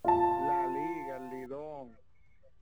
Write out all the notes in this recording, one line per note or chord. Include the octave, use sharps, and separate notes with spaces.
F4 A5